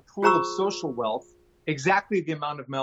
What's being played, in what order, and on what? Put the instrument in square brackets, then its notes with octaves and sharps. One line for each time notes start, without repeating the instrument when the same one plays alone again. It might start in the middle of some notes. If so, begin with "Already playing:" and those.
[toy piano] F4 G#4 C5 A#5 C#6 E6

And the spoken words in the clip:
pool of social wealth exactly the amount of